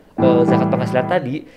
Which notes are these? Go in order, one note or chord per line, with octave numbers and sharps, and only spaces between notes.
A2 E3 G3
A2 E3 G3